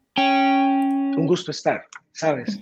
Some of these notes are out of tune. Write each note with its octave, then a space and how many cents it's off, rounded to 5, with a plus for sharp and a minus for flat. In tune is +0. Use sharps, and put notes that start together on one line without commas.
C#4 -5 G5 +0